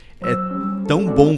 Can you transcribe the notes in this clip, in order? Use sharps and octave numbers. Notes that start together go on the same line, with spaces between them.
F#3 C5 E6
G3 C#4
C#4 A4
G#3 C4 D4 F#4 A4 D5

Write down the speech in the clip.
é tão bom